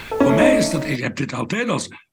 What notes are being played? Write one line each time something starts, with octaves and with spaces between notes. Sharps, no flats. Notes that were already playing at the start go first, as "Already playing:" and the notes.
A4
C#4
A3
D#4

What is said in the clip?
Voor mij is dat, ik heb dit altijd als,